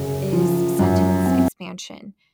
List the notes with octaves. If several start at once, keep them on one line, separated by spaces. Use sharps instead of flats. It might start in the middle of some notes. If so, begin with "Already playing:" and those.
Already playing: F#2 C#3
F3
F#2
C4